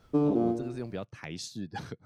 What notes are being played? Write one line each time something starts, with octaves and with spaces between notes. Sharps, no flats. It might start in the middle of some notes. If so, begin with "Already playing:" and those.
D3
G2
A#2